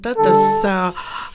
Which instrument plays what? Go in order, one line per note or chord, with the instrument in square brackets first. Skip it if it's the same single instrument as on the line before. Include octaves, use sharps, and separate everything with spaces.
[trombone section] D3 G3 A4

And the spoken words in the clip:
tad tas uh,